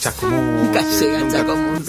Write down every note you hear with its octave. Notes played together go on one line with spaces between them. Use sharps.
F#4
E4
D#4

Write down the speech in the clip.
Chascomús. Nunca eh, llega nunca Chascomús.